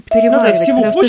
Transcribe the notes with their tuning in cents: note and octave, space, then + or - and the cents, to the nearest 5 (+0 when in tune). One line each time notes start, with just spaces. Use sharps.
E5 +5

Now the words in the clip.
Ну да, переваривать. всего потому что